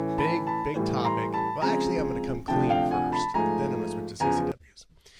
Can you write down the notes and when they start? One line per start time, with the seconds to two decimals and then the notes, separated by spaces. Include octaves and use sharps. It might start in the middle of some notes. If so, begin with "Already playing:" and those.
Already playing: A2 E3 A3 C#4
0.18 A5 B5
0.47 A5 B5
0.75 A2 E3 G3
1.04 A#5 C6
1.34 A5 B5
1.62 C#3 F3 G#3 C4 G#5 A#5
2.48 D2 C3 F3 A3 D4 G5 A5
2.69 F5 G5
2.91 F#5 G#5
3.12 A5 B5
3.34 G#2 F3 A3 G#5 A#5
4.20 E2 C#3 F3 G#5 A#5